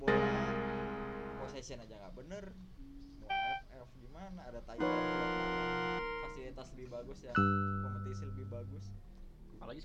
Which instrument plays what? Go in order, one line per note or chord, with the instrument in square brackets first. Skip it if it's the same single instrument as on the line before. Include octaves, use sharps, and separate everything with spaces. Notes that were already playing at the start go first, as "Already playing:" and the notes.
[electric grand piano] C2 G#3 G#4 A#4 A6 A#6
[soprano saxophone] G5
[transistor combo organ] F3 F#5 [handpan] D#4 B4 C#5 [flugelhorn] A#4 [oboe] C6
[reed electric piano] G2 E6 F#6